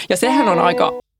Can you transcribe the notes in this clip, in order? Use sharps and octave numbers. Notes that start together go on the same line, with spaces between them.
D#4
B3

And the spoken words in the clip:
Ja sehän on aika